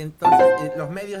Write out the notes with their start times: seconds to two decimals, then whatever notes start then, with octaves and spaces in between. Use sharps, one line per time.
0.25 A5
0.32 F#5
0.39 C5